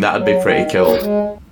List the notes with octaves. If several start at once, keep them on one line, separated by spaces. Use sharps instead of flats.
F#3
D#3
F#3
G#3